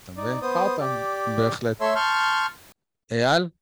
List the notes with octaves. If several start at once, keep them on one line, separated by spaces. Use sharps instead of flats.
D#4 D5
B3 C5 D#6
G4 D5
A3 A4 C#5 E5 C6 E6
A5 C6 C#6 F6 G6